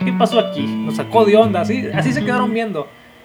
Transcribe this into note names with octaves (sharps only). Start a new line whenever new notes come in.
F#3
D5
A2
A2
G#2
D#3
C#2
G#3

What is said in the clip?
¿Qué pasó aquí? Nos sacó de onda. Así, así se quedaron viendo.